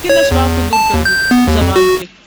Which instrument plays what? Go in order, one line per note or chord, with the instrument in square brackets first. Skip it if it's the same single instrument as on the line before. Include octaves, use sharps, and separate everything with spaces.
[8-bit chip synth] C#5
E2
A5
D#2
G6
B3
D#2
F2
F#4